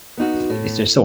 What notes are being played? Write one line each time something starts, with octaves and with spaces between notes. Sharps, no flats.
B3 D#4 F#4
A2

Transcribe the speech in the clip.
visst är det så.